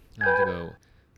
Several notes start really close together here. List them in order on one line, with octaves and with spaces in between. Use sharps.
G#5 G5 B4